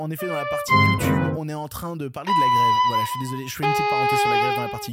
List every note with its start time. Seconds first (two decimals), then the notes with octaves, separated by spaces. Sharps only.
0.20 D5
0.69 G#2 C3 C6
0.98 F#1 A#2 D#3 C4 B4
2.26 B5
3.62 G#4